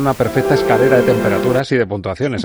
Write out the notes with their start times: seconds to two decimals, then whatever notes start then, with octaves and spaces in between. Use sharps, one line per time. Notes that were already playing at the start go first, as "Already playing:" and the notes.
0.24 E3 G3 A#3 E4 F4 C5
0.35 G4
0.45 G4
0.54 A4
0.65 G4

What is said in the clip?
una perfecta escalera de temperaturas y de puntuaciones.